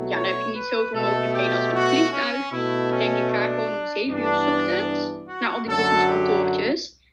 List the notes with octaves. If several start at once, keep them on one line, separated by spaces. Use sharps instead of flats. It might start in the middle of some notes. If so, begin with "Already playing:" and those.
Already playing: B2 F#3 A3
C#5
B4
B2 A3 A4
G4
F#4
C#4
B2 A3 E4
C#4
D4
G2 E3 B3 D4
F#4
F#2 D3 F#3 A4
G4